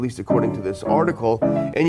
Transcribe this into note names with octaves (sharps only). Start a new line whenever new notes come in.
F#2 D3 D5
G#2 E3 C#5
C#2 C#3 E3 D5
E5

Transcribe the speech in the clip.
least according to this article. And